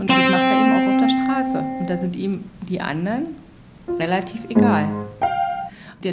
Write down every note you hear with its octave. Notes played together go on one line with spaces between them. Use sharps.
C4 C5
F4
G#2 G#3
F5 G5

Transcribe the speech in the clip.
Und das macht er eben auch auf der Straße. Und da sind ihm die anderen relativ egal. Der